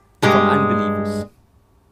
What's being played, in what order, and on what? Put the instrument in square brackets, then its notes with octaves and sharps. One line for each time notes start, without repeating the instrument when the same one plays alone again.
[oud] G2 G#3 G4